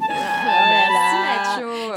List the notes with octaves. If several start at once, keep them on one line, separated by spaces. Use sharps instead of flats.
A5
G#5
G#5
A5
B5
G#5